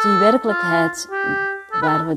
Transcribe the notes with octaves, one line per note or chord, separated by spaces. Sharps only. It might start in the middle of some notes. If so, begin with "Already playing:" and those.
Already playing: A4
F4
G4
A4
B4
A4